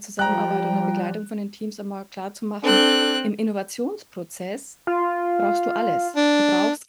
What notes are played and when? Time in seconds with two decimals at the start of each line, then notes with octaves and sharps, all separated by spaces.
0.19 F3 G3 G5 A#5 F#6
2.63 C4 D4 A4 F#6
4.87 F4
6.16 D4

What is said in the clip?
Zusammenarbeit und der Begleitung von den Teams einmal klar zu machen, im Innovationsprozess brauchst du alles. Du brauchst